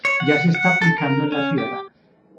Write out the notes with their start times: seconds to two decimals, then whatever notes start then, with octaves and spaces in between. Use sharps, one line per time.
0.05 C#5
0.20 F#5
0.55 F#5
0.82 A4
0.98 A#4
1.32 C#4
1.58 G4